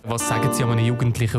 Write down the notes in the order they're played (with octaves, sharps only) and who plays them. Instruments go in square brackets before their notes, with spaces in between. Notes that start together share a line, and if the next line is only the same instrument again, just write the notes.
[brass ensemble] C2 A#2 G3 A#3 F4 [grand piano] D4